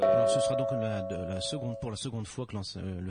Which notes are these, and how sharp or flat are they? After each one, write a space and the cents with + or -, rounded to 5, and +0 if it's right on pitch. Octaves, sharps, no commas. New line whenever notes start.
C#5 +0 E5 +15